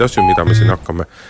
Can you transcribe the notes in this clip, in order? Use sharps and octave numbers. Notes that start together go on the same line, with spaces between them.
G#5
A2